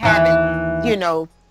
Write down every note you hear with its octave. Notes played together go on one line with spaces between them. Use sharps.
D#2 E3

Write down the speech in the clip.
having, you know,